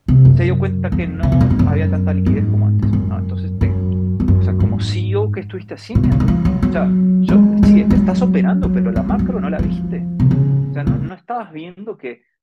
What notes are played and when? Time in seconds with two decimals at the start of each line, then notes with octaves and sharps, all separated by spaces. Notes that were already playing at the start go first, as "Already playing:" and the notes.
0.08 C3
0.25 F#2
0.92 F2
1.23 C#3
1.32 C3
1.41 A#2
1.50 G#2
1.59 F#2
2.26 G#2
2.82 G#2
2.93 F#2
3.61 F#2
4.20 F2
4.28 F#2
4.60 G#2
5.95 A#2
6.04 C3
6.12 C#3
6.20 D#3
6.28 F3
6.45 F#3
6.63 F#3
7.29 G#3
7.63 G#3
7.90 G#3
7.95 F#3
8.63 F#3
8.96 F#3
9.09 G#3
9.19 F#3
9.59 F#3
9.63 F3
10.20 C3
10.31 C#3
10.87 A#2